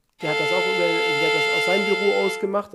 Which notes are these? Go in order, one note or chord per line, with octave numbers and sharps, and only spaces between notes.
A4 F5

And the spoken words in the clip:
der hat das auch über, also der hat das aus seinem Büro aus gemacht.